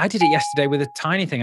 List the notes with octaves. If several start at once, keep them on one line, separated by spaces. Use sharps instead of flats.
G#5